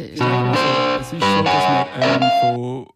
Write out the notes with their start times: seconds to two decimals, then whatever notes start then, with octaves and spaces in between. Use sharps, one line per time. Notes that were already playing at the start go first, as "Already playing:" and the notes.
0.21 B2 F#4
0.53 D4 C5
1.22 G2 B4
1.46 C#5 F#5 G#5
2.02 C#4 A#4 D5 E5
2.22 F5